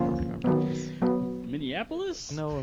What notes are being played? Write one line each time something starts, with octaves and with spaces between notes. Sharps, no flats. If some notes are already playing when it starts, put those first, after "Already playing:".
Already playing: D3 F3 A#3 C#4 F4
D#3 F#3 B3
F#3 B3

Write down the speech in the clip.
don't remember the place. Minneapolis? No,